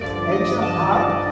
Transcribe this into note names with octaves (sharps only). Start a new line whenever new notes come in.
G2 D3 F3 D5
D#5
A5
A5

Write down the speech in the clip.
Eigenschaft haben